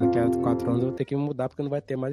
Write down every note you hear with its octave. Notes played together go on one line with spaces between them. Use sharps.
F2 F4
C3
F2
F2